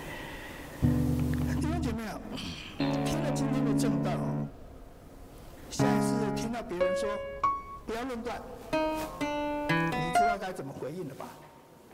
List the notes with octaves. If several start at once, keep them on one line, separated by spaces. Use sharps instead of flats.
D#2 B2 D3 B3
D2 C#4
C#3 G#3
C#5
C#6
D#4
D4
E3
B3
F5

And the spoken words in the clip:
弟兄姐妹啊，听了今天的正道啊，下一次听到别人说不要论断，你知道该怎么回应了吧？